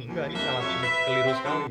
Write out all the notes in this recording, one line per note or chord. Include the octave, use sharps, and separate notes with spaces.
D#2
F2 G3 A#3 D4 E5
F2 F#3 C#5 E5
B4 E5
C4
D3 D#3 F#3 D4 A4